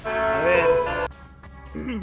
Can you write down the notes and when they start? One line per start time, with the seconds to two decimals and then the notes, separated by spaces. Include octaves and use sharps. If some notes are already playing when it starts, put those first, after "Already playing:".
0.05 F#2 A3
0.55 B4
0.86 D2 D4 F4